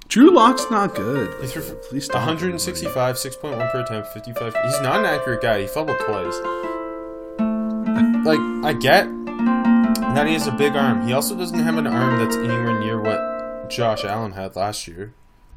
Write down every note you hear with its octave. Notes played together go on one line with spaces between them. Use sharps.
A4
C5
D5
D5
A#4
C5
D5
D5
E5
D5
E5
D5
C5
D5
C5
A4
A4
F4
F4
E4
A3
A3
A#3
D4
F4
D4
A#3
C4
A#3
A3
C4
D4
D4
C4
A#3
A#3
D4
E4
C5
A#4
A#4
C5
C5
E5
D5
D5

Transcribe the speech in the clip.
Drew Lock's not good. Like, He threw for please stop 165, 6.1 per attempt, 55. He's not an accurate guy. He fumbled twice. Like, I get that he has a big arm. He also doesn't have an arm that's anywhere near what Josh Allen had last year.